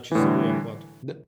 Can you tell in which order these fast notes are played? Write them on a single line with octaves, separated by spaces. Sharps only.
E3 A2 D3 G3